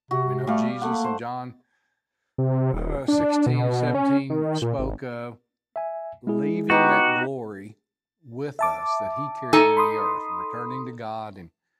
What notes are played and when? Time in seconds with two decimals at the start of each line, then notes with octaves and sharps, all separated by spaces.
0.11 C3 F#4
0.47 G3 A3 F5
0.82 A3 A#3 F#5
1.04 C5
2.38 C3
2.74 D#1
3.08 D4
3.46 B2
3.94 C#4
4.30 D#3
4.62 A#2
4.79 G#1
5.76 E5 G#5
6.27 G#3 E4 G#4
6.70 B3 D#4 F#4 G4
8.59 E5 A5 D6
9.53 D#4 A4 G#5
9.77 B5 C6 D#6